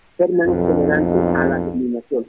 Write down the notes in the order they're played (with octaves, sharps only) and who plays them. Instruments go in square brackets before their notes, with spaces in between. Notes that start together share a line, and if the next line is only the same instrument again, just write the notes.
[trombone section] B1 F2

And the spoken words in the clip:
ser menos tolerante a la combinación.